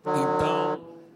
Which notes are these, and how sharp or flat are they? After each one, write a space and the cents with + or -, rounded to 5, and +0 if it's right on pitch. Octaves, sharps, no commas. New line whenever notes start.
D3 +45 F#3 -15